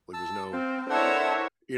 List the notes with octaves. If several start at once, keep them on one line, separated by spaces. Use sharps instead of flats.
A5 E6
C4 C5 F5
D4 E4 A4 A#4 C5 C#5 E5 F#5